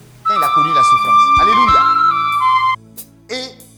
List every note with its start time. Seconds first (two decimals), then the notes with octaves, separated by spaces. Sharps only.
0.25 E6
0.36 D6
1.48 D6
1.52 C6
1.67 E6
1.82 F6
1.95 E6
2.10 D6
2.39 C6